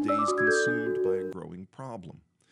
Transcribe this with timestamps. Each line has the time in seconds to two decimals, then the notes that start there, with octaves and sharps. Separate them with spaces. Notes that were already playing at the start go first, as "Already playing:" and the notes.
Already playing: D4
0.08 D5 E6
0.19 D6
0.28 F#4 D#6
0.38 G#6
0.47 A4 G6
0.67 D4
0.86 F#4
1.05 A#4